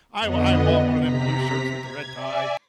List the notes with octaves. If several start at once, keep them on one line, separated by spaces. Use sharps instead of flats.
F2 D3 B3 D#5
C3 A#5 B6
G#6
D5 E5 G#5